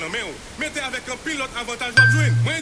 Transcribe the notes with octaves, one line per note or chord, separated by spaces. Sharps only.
A#2 G6